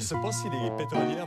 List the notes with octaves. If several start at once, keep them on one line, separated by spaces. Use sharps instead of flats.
A#2 F4 F5 B5
A2
D#3 A#3 F#4 D#5 G5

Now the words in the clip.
ne sais pas si les pétrolières